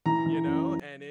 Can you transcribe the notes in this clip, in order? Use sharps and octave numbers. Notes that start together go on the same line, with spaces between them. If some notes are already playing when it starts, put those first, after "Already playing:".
E3 A#5
E3
F#2